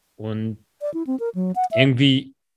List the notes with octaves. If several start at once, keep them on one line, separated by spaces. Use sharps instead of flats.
D5
E4
C4
A#4
F#3
F#5
E5